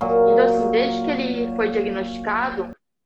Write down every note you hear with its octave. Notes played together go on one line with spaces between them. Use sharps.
A#2 F#3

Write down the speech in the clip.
Então, assim, desde que ele foi diagnosticado,